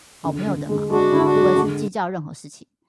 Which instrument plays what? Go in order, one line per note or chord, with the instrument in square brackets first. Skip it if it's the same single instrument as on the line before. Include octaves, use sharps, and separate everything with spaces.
[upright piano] D3
D3
G#3
[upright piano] G#3 [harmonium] D4 F#4
[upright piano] D3 [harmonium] E4
[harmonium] D4 F#4
[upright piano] G#3
D3